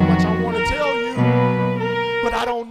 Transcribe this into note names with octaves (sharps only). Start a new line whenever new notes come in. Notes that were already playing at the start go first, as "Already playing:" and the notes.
Already playing: F2 D#3 F#3 B3 F#4
A#4
A#4
B2 F#3 A#3 B4
A#4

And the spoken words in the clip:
much I want to tell you, but I don't